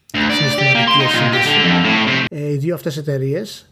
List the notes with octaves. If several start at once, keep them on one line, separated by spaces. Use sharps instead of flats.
D2
D5
G4
A#3
C6
D#4
A#2
G4
D3
F2
A2
C3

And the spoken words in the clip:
συναισθηματική σύνδεση ε, οι δύο αυτές εταιρείες.